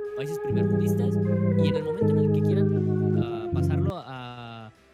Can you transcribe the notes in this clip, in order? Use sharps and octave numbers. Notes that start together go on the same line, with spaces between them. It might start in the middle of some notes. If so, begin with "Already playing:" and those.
Already playing: G#4
G#2 E3 G3
C5
B4
A#4
G#2 D#3 G#3 A4
G#4
G4
F#4
F4
F#2 C#3 E3